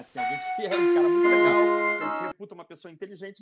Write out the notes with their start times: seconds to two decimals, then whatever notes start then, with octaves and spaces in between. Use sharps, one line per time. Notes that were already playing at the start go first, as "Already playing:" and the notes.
0.17 F#5
0.71 F4
1.23 G#3 F5 C6
2.01 C#4 D#4 E6